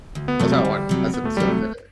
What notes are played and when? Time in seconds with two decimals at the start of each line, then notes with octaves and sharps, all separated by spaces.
0.15 D2
0.28 B3
0.40 C3 F#3 A3
0.52 G3
0.65 D2
0.89 C3 F#3
1.14 D2 B3
1.25 A3
1.37 C3 F#3 G3
1.48 A3